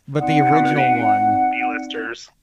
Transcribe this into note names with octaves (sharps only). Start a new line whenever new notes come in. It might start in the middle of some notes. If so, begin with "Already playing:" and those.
C4 D#4 D5 F#5